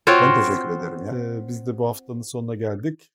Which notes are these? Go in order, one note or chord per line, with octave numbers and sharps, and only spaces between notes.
C4 F4 F#4 C#5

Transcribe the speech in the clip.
Ben Evet. teşekkür ederim ya. Eee, biz de bu haftanın sonuna geldik.